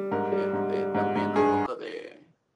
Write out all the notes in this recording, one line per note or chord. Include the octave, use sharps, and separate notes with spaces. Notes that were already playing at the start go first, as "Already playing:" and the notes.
Already playing: G3
G#2 A#4
G3
G#2
G3
G#2
G#2
G2 G#4